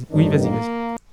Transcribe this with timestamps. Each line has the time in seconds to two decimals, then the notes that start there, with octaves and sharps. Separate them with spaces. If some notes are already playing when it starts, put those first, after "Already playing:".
0.11 A1 G2 D#3 D4
0.41 A#3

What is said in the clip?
Oui, vas-y, vas-y.